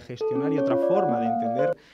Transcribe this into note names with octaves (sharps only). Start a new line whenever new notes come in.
A4
C#4
C#5
F4
D5
F#5
A#3
F5
D5
C5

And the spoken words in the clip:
gestionar y otra forma de entender